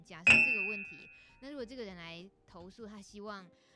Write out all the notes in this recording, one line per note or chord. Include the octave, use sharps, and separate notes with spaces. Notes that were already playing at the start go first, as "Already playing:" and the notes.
D#7 E7